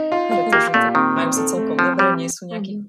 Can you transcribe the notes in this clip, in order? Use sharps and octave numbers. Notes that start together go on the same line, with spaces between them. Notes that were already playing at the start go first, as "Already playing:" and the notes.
Already playing: D#4
F4
F4
A#3 G4
A#2 A3
D#3 C4
C4
A4
A3
F3 C4
G3 G4